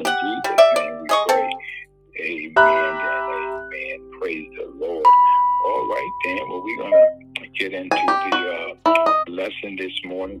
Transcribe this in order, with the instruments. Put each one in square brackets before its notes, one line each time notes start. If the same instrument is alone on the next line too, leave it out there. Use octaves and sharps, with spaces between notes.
[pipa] G4 F#5
G3
D5 E5
D5
G#3 D#5 C#6
C4 A4
[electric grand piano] G4 E5 A#5 B5 F#6
[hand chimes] B5
[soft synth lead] D#5
[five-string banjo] G#5
G4
F#4
E4
D#5